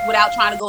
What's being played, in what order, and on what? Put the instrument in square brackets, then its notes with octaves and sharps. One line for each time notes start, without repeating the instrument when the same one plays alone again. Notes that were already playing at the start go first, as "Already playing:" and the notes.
Already playing: [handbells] F5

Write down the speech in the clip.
without trying to go